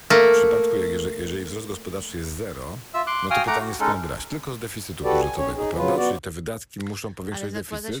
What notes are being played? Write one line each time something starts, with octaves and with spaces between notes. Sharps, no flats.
A3 A#3
F4 E5 E6
C6 D6 F#6
F#4 F5 G5 G#5 D#6 F6
A3 F#5 A#5 D6
F#4
G#3 C#4 D#4 A4
F#4 G4 A4 B4 D5
G#5
C#4 C#5
D#4 G#4
C#3 F#3 F4 B4
B3 F#4 D5